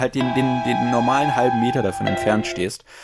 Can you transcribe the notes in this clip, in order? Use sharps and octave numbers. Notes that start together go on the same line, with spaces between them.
E4 G5 G#5
F4 C5 E5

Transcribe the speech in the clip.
halt den, den, den normalen halben Meter davon entfernt stehst,